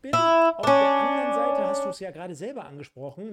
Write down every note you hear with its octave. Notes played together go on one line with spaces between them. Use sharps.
E4
C#4 D4